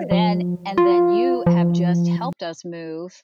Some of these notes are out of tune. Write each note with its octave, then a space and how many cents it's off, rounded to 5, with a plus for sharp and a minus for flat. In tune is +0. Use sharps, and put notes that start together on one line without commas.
F3 +25
F4 +0
F3 -25